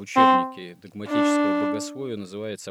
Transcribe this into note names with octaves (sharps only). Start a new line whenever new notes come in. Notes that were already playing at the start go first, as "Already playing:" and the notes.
C4
D4